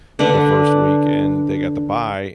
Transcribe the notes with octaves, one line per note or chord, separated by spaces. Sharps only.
D3 D4 B4 F#5